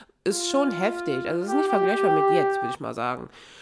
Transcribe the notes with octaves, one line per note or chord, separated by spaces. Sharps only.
F4
G4
G4
G4
G4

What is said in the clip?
ist schon heftig. Also es ist nicht vergleichbar mit jetzt, würde ich mal sagen.